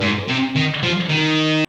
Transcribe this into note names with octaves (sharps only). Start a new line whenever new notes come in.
G#2
C3
D#3
F3
D#3